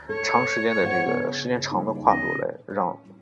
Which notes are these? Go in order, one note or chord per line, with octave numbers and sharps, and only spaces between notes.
A4 C#5
F4 C5 F#5
C#3 B3
G3 A#3 D#4
B3 C#4 D#5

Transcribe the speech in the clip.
长时间的这个时间长的跨度来让